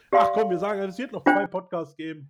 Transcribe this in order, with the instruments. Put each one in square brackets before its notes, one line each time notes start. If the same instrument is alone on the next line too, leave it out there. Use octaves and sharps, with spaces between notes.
[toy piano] G4 D5 F5 C6
D4 F4 C5 G5